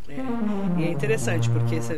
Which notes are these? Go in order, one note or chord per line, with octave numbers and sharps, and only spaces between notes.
C4
A#3
G#3
G3
F3
D#3
C#3
C3
A#2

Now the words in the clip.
É. E é interessante, porque você